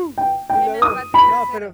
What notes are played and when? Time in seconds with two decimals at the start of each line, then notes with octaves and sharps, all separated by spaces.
0.18 G5
0.50 G5
0.82 D#6
1.14 B5